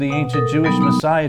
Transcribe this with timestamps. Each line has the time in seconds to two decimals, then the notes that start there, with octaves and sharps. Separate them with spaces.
0.10 B2 F#5
0.33 A4 A#4 D#6
0.64 F#3 G3 B3 D#4
0.81 B3 B5 D#6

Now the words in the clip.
the ancient Jewish Messiah